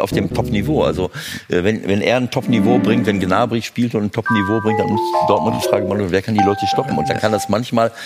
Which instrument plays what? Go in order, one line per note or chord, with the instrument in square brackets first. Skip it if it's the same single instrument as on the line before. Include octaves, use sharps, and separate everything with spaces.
[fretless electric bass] F2 D#3 E3
D2 B2
[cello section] F3 G3 A3 C#4 D4
[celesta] B5 D6 G6
A4 G#5 B6
F4 A5
D#5 F5 G#5 A5 C6
F4 F#4 C5 C#5 D#5
[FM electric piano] G5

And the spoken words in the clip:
auf dem Top-Niveau. Also äh, wenn, wenn er ein Top-Niveau bringt, wenn Gnabry spielt und ein Top-Niveau bringt, dann muss Dortmund die Frage machen, wer kann die Leute stoppen? Und dann kann das manchmal,